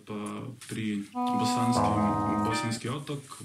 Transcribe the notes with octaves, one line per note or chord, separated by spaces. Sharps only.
B3
E2 G#2
D#4
F4 D5 G5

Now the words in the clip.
pa pri bosanski otok,